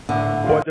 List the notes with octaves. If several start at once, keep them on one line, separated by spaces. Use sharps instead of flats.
A2 D3
F4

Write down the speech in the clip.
Pode